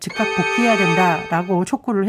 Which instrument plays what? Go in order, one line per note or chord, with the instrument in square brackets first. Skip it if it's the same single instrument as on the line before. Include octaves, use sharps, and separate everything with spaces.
[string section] G4 A4 D#6 G6 C#7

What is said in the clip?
즉각 복귀해야 된다라고 촉구를